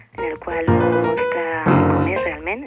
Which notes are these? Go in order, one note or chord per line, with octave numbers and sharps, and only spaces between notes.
A#4
B4
A#1 A#2 F3 A#4
B4
B4
A#4
B4
F#1 F#2 D3
C5